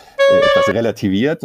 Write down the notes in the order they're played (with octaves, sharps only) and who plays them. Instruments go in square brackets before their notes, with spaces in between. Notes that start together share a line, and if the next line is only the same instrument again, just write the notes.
[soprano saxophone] C#5
D5
C#5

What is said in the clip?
äh, etwas relativiert.